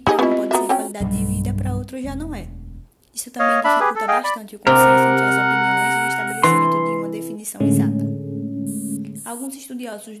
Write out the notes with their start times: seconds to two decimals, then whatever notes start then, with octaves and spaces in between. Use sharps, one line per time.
0.07 D#4 G4 G#4 D#5
0.19 B3 C4 E4 F4 D#5
0.31 D#5
0.51 B3 F#4 E5 A#5
0.69 C4 C#4 G5
1.00 B1 G2
2.03 E1 D2
3.39 C#5 D#5 F5
3.64 D4 E5 B5
3.80 G4 G#4 B4
3.96 A4
4.08 G#4 D#5 F5 G5
4.24 D5 B5
4.67 C3 A#4 F#5
6.43 E3 C6
7.60 A2 D3 G#3 A3 C#4